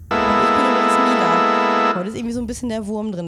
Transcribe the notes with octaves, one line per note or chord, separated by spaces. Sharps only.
G#3 A#3 B3 E4 A4 E6